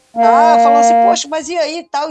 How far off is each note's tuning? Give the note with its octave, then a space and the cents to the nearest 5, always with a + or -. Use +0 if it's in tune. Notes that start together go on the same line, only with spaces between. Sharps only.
A#3 -5